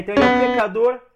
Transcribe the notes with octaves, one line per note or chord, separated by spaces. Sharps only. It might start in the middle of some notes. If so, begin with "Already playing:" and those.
C#4
B3